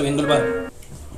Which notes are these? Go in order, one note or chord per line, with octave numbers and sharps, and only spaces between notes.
C4 A#4 C#5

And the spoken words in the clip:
viendo el bar.